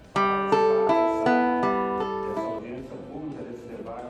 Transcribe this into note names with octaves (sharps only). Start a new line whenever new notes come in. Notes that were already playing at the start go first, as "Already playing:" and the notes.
G3
A4
E4
B3
G3
A4
E4